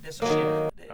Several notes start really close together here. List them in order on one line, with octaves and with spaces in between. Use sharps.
A#3 F#3 D#3